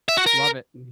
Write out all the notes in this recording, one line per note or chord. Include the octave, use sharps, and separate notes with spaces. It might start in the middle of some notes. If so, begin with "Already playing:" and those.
E5
F#4
A#4